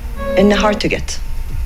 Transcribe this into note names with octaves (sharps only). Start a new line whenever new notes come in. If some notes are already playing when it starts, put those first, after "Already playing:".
A#2 G#3 B3 C#5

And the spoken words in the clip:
انه hard to get.